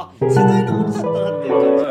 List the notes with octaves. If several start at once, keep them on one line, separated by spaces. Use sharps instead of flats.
C3 G4 G#4 A#4
B2 G3 F4 F#5 A5 F#6
A2 E3 G#3
B4 D5
C#4 F#4 A4 B4 C#5 D5